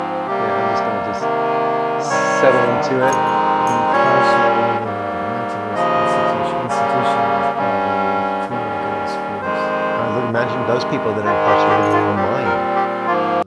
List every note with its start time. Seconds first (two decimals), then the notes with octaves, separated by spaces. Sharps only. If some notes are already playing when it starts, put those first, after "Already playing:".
Already playing: G#2 F3 C4
0.27 C3 G3 A#3 G4
1.19 C3 D#3 A#3
2.09 C3 D#3 G3 C#5
3.01 F2 D#3 G#3 C4 D#4
3.92 A#2 G3 C#4 C#5
4.84 G#2 G3 A#3
5.75 D#2 C#3 F3 D#5
6.67 C#3 G3 A#3 C#4
7.58 G2 G3 C#4
8.50 D#2 D#3 G3 C#4
9.42 F2 D#3 G#3 C5
10.32 F2 C3 D#3 G#3
11.24 G#2 D#3 G#3 F4
11.47 G4
11.69 G4
11.93 F4
12.15 A#2 G3 C4 G4
12.45 A#4
12.76 G4
13.06 G#2 F3 A#3 F4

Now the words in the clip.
yeah, I'm just gonna just Ah, settle into it. being incarcerated in a mental institution, institutionalized. Oh man, that's one of my greatest fears. All right, look, imagine those people that are incarcerated in their own mind, Oh